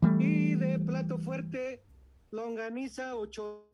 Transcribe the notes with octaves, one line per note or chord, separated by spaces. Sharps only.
E3 G3 A3